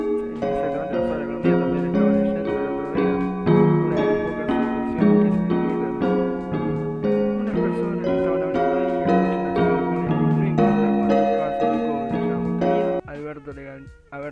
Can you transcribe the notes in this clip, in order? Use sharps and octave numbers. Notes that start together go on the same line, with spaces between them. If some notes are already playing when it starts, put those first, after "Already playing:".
Already playing: A#3 D#4 G#4
F#3 C#4 G#4 C#5 F5
A#3 F4 C5
F3 C4 F4 G#4 C5
G#3 C#4 G#4 C#5
C#4 F4 G#4
F#3 C#4 G#4
D#3 F#3 A#3 F4 G#4
A#3 D#4 G#4 D#5
A#3 C#4 F4
F3 G#3 D#4 G#4
A#3 C#4 F4 G#4
F#3 C4 D#4 G#4 C5
D#3 A#3 D#4 G#4
G#3 C#4 G#4 C5
F3 A#3 F4 A#4
C#4 F#4 C#5
C4 F4 G#4 C#5 F5
F#3 C#4 F4 A#4 F5
F3 C4 F4 G#4
D#3 A#3 D#4
G#3 C#4 F4 A#4 F5
D#4 A#4 C#5 F5
A#3 D#4 A#4 F5
F3 A#3 D#4 G#4
C#4 F4 G#4 C#5 F5